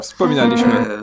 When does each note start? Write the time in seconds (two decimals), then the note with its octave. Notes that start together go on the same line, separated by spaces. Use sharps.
0.23 B3
0.41 A#3
0.59 B3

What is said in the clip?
Wspominaliśmy.